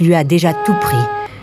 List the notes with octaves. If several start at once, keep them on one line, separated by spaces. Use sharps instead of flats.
G#4